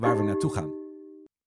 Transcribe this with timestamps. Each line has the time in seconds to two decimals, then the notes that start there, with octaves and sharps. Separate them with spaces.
0.04 D#4 G4 D#5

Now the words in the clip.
waar we naartoe gaan.